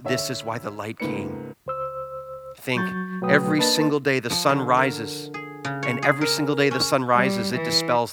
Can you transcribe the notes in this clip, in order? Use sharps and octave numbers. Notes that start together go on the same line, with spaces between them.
D2 C#5 E5
C#2 G#2 A3 A#3 B4 C#7
C#2 C5 E6
F#3 C#6 G6 A6
B2 F#3 A3 B4 G5 D#6
A#3 D4 B4 D#5 A5 A6
F3
D3
A#4
G#4
C#3
C#5
G#4
A#4
C#4
G3
E3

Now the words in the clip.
This is why the light came. Think every single day the sun rises, and every single day the sun rises, it dispels